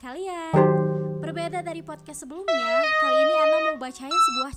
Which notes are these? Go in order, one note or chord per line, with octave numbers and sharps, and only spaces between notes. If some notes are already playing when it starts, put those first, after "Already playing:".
D#3 F#3 G4 C5
E5
D#5
E6